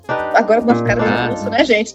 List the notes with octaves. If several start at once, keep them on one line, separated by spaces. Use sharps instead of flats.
D4 D#4 G4 B4
A#2
D4 D#4 F4 A4